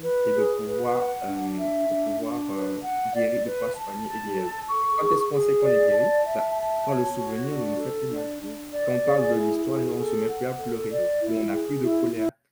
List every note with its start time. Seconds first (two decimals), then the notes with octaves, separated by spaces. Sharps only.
0.03 B4
0.34 G#4
0.65 B4
0.96 F#5
1.27 D4
1.58 E5
1.89 D4
2.20 D4
2.51 B4
2.83 F#5
3.13 D5
3.45 B4
3.75 A5
4.07 A5
4.38 A4
4.69 C#6
5.00 G#4
5.31 G#4
5.61 D5
5.92 A5
6.24 E5
6.55 A5
6.86 C#5
7.17 F#4
7.48 D4
7.79 A4
8.10 D4
8.41 D4
8.72 D5
9.03 G#4
9.34 E4
9.65 G#4
9.96 A4
10.27 F#5
10.58 A4
10.89 D5
11.20 E4
11.52 G#4
11.82 E4
12.13 E4